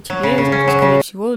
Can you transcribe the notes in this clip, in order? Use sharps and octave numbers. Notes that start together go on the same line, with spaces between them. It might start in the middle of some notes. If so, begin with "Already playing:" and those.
F#3
C#3
C#3
C#4
F#3
C#3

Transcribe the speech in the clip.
тебе, скорее всего,